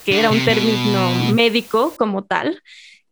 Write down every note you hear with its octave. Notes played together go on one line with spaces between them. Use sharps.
D3
C3
B2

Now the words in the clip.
que era un término médico como tal,